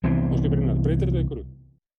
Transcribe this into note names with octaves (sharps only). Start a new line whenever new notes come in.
C2 E3 B3 C4